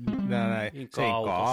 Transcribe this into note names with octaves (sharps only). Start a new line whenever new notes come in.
G#3
C4
G3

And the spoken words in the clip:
näin, Inkkaa se autossa.